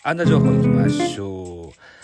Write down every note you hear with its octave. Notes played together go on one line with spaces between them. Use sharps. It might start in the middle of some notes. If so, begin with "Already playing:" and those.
E2 C3 G#3
C4
B3
D4
F4